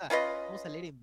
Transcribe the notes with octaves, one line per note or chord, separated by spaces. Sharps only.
C#4 F4 B4 D#5